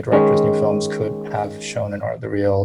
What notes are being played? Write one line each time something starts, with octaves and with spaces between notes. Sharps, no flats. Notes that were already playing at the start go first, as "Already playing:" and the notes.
D#3 G#3 C#4